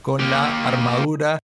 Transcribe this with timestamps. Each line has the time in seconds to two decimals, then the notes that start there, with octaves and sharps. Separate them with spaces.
0.19 A#3 G4